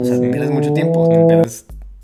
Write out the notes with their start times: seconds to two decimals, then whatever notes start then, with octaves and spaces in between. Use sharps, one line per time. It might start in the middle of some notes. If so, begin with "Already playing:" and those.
Already playing: B2
0.34 D3
0.77 E3